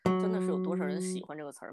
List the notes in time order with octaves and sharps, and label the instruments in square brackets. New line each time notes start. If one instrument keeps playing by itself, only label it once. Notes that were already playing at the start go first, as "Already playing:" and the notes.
[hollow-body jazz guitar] F#3